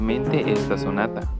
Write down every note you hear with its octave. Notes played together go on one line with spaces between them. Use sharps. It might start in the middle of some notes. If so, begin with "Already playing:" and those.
G#3
C3 D#3
C#3 G#3
G#3
G#3
F3